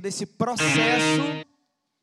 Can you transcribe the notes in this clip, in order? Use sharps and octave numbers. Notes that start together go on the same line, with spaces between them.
D#3
C#3
D#3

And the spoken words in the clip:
desse processo